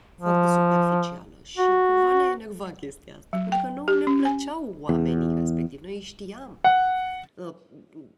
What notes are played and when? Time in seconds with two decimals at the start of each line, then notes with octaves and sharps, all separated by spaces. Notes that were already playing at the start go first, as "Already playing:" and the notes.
0.21 F3
1.57 F#4
3.33 F#3
3.52 G5
3.88 G4
4.07 C#4
4.25 G#5
4.89 E2
6.64 F#5